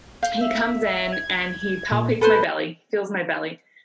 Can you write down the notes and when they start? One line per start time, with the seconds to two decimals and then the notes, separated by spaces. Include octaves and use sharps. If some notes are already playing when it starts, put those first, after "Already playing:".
0.23 F5 G6
0.41 E5
1.13 G#6
1.91 A#2
2.21 A4 B4 C5 B5